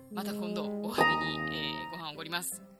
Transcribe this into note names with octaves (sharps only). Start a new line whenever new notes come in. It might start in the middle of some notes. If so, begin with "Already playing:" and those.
G#3
D#2 A#5 D#6